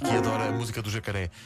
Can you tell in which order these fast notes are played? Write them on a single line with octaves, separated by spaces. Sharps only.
C#3 F4 C4 A#3 F#4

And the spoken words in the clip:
que adora a música do jacaré.